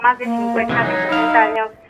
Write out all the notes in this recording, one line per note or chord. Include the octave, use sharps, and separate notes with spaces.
A#3
C3 E3 G#3
F#3 D#4 C#5
D#4 E4 F5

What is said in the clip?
más de 50 años, 60 años